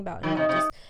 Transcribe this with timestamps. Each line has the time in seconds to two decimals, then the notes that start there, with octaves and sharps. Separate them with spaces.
0.23 D#3
0.37 C3
0.49 C3